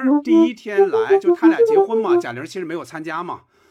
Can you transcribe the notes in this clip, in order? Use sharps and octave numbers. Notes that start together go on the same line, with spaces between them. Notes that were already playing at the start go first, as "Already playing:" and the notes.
C4
D4
E4
G4
A4
G4
F4
E4
A#4
A4
G4
A4
F4